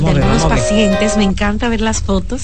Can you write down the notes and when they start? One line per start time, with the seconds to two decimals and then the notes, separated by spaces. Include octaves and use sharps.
0.21 B2 F#3 G4
0.57 D#5
0.91 G#3 G4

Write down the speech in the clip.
de algunos pacientes. Me encanta ver las fotos